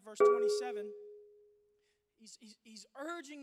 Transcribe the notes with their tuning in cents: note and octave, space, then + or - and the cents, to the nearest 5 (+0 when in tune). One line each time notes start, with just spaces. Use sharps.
G#4 +0 B4 +20